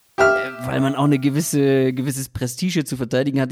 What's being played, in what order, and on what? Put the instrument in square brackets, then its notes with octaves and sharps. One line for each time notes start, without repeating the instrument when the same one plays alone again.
[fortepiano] G4 E5 F6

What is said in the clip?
weil man auch eine gewisse, gewisses Prestige zu verteidigen hat.